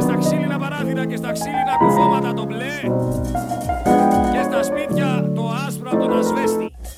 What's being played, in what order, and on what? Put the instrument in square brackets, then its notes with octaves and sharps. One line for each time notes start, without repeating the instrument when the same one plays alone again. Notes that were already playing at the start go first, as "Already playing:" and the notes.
Already playing: [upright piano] C3 D#3 F#3 B3 D4
D#5
E3 A3 C4
D#5
G#5
G5
A#5
C#3 F3 G#3 B5
A#5
B2 G3 C4 D#4
F5
F5
F5
F3 G#3 B3 D4 F#5
G5
F#5
F#5
C#5
C#5
D5
D3 F#3 A3 D5
F3 A3 C4 D#4 D5
B4
A#4
A4